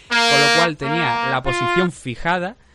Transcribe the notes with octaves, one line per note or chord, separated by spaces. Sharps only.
A#3
A#3
F4